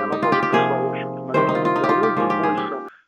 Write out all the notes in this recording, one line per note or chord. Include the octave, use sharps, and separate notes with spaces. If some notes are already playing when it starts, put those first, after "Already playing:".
Already playing: G#2 G3 C4 G4
D#4
F4
G4
G4
C3 F3 A#3 G#4
C3 D#3 G3 C4 C5
D#4
F4
F4
D#4
G4
F4
G4
G#2 F3 A#3 C#4 F4
G4
G#4
G4